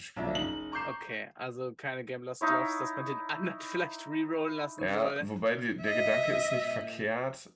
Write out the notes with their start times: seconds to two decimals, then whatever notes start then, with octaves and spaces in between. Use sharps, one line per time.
0.16 B1 D4 F4 E5
0.35 F#1 D#4 F#7
0.72 A#5 C#6 D6 G6 C7 E7
2.41 D#4 E4 C#5
5.82 D#5 E5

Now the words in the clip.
spielen. Okay, also keine Gamblers Gloves, dass man den anderen vielleicht rerollen lassen ja, soll. Wobei die, der Gedanke ist nicht mhm. verkehrt.